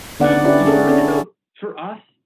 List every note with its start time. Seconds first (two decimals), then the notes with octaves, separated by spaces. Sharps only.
0.20 D3 B3 D4 D#4 D5 F#5
0.44 C#4 D4 E4 G4 D5
0.66 C#4 G#4 A4
0.89 D4 A4